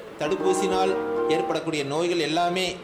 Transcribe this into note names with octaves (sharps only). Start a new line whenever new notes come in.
D4 D#4 C5
D#3 G3
F5
A#3 A#4
F4 G5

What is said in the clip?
தடுப்பூசினால் ஏற்படக்கூடிய நோய்கள் எல்லாமே